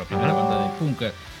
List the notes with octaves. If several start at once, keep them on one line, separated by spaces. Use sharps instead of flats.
F#3 G3 F#4 G4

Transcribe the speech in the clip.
la primera Ajá. banda de punk.